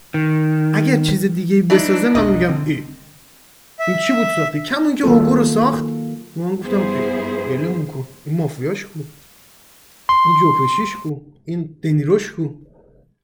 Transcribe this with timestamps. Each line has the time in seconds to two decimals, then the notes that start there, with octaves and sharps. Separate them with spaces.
0.14 D#3
1.70 E3 D4 D#4
2.15 E1 B1 D4 D#5
2.49 D3 C4
3.79 E5
5.04 D#3 F#3 A#3 F4 A4
6.64 G2 F3 B3 E4 G#4 C5
10.09 C6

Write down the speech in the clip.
اگر چیز دیگه بسازه من میگم ای. این چی بود ساخته کمون که هوگو رو ساخت من گفتم ای. ولمون کن. این مافیاش کو؟ این جوپشیش کو؟ این دنیروش کو؟